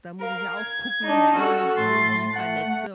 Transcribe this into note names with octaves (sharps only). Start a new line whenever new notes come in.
A#4 F5
G#6
D4 D#4 D#5
C#4 F#4 A4
A2 C6 A6
A3 F#5